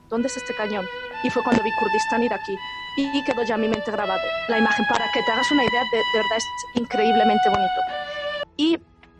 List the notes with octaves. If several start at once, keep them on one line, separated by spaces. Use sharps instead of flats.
B4
A5
B5
A5
D5
E5
G#5
B5
B5
F#5
D5